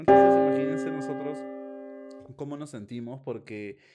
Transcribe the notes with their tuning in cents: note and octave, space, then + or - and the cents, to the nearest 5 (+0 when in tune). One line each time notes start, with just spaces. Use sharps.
C4 +35 G4 +35 D5 +0